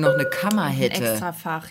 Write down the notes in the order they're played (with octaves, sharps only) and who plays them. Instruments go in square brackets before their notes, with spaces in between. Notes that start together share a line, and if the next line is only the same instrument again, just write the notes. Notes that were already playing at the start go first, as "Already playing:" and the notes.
[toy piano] C5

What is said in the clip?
noch eine Kammer hätte. Extrafach.